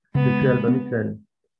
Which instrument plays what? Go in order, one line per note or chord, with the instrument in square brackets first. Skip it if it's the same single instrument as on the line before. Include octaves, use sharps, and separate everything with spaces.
[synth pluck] C#3 [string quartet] G#3 B3
[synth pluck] C#3
B3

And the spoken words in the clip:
c'est chez Albin Michel.